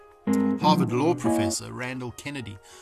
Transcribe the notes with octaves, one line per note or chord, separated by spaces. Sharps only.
G2 G#3 C4 G#4 A#4
B2 D3 D#3 F3 F#3
B2 D4 F#4
A#3 E4 C#5 D#5 G#5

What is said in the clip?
Harvard Law professor Randall Kennedy